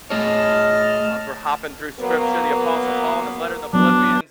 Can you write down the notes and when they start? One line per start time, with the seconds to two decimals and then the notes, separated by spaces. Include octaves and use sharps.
0.10 A3 G#4 C#5 D#5 A5 F6
1.99 F#3 A#3 B3
3.73 F#3 B3 D4